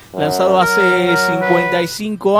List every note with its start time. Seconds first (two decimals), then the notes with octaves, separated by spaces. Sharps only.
0.14 F#2
0.62 F#3 A#4
1.08 A#4
1.42 B4